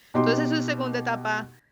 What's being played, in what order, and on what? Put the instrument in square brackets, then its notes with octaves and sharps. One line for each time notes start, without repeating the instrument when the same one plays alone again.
[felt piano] B2 D#4 G4 C6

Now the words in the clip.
Entonces, eso es segunda etapa